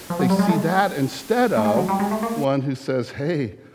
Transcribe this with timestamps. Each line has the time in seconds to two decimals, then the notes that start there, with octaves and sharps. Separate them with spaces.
0.10 F3
0.19 F#3
0.30 G3
0.39 G#3
0.49 A3
1.57 A3
1.65 G#3
1.77 F#3
1.88 G3
2.00 G#3
2.11 A3
2.23 A#3